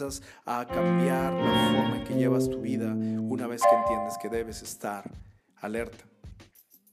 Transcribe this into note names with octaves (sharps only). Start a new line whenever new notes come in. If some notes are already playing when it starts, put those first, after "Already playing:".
F3 C4
D2 A#2 A#4 C#5
C3
A2
D5 F5 G5 C6